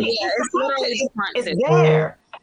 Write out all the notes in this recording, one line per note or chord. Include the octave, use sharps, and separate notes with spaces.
D#3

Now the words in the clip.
Yeah, it's literally the front It's too. there.